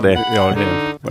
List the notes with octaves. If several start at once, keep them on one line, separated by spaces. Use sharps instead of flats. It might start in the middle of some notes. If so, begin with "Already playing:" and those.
F#5 B5
D3 D#4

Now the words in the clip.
det. Ja, det var